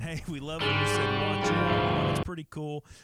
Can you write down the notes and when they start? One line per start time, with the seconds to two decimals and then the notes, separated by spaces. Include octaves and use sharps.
0.61 G#2 G3 D5
0.94 F#4
1.41 G#2 F3 G3
1.69 D2 G2